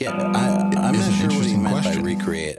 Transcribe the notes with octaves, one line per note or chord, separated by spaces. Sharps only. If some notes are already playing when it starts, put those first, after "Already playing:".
F3 G3 B3 F5